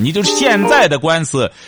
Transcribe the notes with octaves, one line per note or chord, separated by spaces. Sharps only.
D4 G4 G#4
F4 A#4